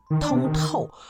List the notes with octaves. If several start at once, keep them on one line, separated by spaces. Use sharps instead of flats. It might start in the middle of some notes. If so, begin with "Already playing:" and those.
D#3
D4
C3
D#3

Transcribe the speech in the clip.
通透，